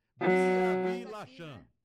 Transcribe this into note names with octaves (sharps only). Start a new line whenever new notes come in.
F#3